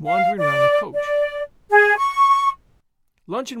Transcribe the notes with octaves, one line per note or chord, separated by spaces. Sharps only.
F5
D5
D5
G#4
C#6